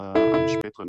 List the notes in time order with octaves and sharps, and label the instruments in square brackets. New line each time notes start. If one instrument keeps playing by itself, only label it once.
[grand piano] E4 [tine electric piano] A4
[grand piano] E4